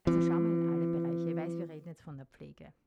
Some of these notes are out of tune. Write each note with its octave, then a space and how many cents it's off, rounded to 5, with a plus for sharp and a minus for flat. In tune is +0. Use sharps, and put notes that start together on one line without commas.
E3 +40 C4 -5